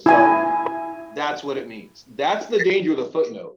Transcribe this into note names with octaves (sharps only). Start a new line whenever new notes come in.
E4 G#5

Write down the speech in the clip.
So that's what it means. That's the danger of the footnote.